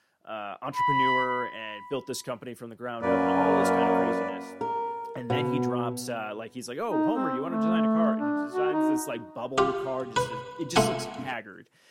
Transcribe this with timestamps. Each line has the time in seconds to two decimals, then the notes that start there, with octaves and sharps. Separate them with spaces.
0.75 B5
3.02 F#2 A#3 C#4 A#4 B4 D5
4.61 A#4
5.30 B2
6.90 D#4
7.15 C4
7.47 A3
8.19 D4
8.52 F#4
8.73 D#4
9.58 F4 G4
10.16 B4
10.76 A3 F4 F5 F#5 G#5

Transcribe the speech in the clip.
uh, entrepreneur and built this company from the ground up and all this kind of craziness. And then he drops uh, like he's like, "Oh, Homer, you want to design a car?" And he designs this like bubble car. Just it just looks haggard.